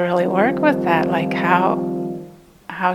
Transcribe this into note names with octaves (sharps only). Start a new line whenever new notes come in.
D#3 F3 G3 C4 D#4 F4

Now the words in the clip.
really work with that, like how how